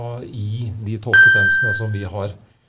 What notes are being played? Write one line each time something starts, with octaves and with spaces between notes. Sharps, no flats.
G6